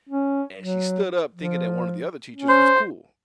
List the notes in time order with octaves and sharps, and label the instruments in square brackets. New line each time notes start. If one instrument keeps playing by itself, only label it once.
[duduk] C#4
F#3
F3
C#4
[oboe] C5